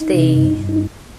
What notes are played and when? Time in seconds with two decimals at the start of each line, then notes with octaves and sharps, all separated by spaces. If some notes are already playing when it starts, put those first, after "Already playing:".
Already playing: D#4
0.14 C3
0.35 G2
0.55 G2
0.69 D#4